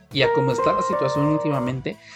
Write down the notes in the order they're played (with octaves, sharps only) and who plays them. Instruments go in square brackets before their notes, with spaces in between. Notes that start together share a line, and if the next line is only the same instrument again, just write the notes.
[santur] A#4
C5
D5